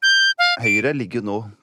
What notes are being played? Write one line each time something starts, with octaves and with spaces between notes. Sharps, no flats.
G6
F5
D7